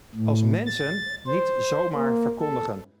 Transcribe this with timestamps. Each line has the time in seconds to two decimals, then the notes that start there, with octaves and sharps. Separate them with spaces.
0.15 A2
0.66 A6
1.27 C5
1.93 A#3
2.40 A4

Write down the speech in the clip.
als mensen niet zomaar verkondigen.